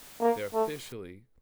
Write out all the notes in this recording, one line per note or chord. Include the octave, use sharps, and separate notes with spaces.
A#3
A3